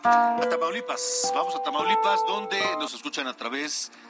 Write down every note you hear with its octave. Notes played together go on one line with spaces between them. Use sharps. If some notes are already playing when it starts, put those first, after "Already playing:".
A#3
B4
G5
A4
D#5 C6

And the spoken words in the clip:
A Tamaulipas, vamos a Tamaulipas, donde nos escuchan a través